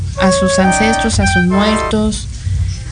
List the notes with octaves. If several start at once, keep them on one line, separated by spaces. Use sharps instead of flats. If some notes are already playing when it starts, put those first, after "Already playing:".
C#5
C#4 D#4 D5 G5
G5
G3 E4 F#4 A4 D#5 C6